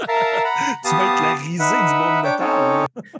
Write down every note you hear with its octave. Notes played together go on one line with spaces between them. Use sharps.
A#4 E5 F5 A5 A#5
F#5 A#5 B5
B3 G4 F5 A5 D#6
D#4 B4 E5 F#5
D4 C#5 G5 D6
C4 C#4 D#4 A4 C#5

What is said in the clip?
tu vas être la risée du monde métal.